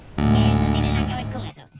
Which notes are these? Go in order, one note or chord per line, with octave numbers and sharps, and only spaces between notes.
D2 A2 G#3
G#2